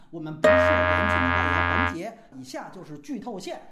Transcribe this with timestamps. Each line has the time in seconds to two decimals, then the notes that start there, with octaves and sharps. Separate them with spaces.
0.44 F2 D#5